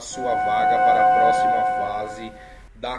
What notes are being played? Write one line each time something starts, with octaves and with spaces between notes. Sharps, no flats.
C5 F#5